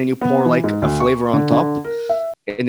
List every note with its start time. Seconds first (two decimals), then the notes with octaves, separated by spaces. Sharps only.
0.21 B3
0.46 E3
0.64 G#2
0.82 D2
1.00 C#6
1.33 D3
1.51 D3
1.85 A#4
2.09 E5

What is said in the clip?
then you pour like a flavor on top, and